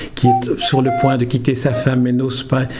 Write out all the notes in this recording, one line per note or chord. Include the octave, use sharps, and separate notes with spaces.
G5
F5
G5
F5
D#5